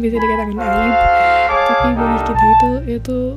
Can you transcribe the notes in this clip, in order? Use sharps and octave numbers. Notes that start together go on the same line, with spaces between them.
G#5 B5
F#4 A4 C5 F5
G#3 G#4 C#5 F5 A5 D6
G3 A#3 D4 D#4 G4 A4
A5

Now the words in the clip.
bisa dikatakan aib. Tapi bagi kita itu itu